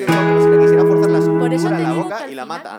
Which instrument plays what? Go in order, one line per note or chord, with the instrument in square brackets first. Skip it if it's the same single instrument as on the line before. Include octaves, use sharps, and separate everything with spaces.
[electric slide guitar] E3 [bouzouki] G#3 G#4